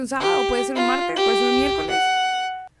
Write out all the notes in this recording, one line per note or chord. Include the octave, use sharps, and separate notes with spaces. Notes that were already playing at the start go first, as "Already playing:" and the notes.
G4
F4
G4
F#5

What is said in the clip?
un sábado, puede ser un martes, puede ser un miércoles.